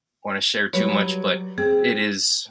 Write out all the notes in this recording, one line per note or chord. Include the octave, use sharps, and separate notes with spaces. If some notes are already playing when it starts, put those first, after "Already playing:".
F#3 G3 B4 C#5
C4 G#4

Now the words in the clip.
want to share too much but it is